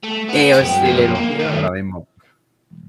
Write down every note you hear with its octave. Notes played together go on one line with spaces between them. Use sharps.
A3
B3
G#3 G5
F3 A#3
A#3
D#3 A3